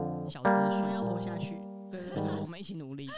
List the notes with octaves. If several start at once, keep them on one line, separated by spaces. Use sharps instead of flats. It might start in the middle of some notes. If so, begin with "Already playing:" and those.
Already playing: F2 D3 F3
G3 A#3
A#2 F3
G#2 D#3 G3